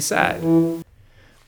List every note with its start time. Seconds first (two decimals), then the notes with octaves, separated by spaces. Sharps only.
0.11 D#3
0.18 F3
0.25 A#2
0.32 F2
0.39 E3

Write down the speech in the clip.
sad.